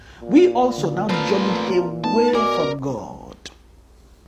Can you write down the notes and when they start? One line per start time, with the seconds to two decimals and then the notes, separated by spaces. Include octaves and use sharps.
0.22 A#2
0.78 D3
1.09 A3 C4 A#4 B4 A5
2.04 A3 B3 D#4 A5
2.35 B2 A#4 D5 G#5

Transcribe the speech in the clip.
we also now journeyed away from God.